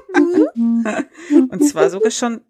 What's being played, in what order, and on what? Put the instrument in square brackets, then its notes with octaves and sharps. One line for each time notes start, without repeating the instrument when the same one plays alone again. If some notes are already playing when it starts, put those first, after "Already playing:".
[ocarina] D4
D#4
A#3
D4
C4
D4
G4
A4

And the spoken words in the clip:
Und zwar sogar schon